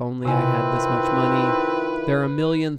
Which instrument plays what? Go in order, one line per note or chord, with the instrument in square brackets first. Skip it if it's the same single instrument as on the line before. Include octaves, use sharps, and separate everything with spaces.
[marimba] C3 G#5 [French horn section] D#3 E4 F4 [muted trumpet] C4 [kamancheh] B4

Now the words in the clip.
only I had this much money. There are a million